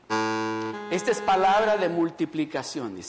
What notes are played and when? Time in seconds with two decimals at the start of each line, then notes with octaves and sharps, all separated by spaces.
0.10 A2
0.73 G#3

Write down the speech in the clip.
Esta es palabra de multiplicación.